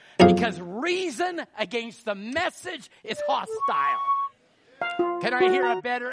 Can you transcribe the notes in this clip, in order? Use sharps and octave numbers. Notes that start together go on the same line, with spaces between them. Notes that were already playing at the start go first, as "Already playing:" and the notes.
B1 F2 G#4 F5
D5
A4
C#6
F5
F4
F#4
A#5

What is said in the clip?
because reason against the message is hostile. Can I hear a better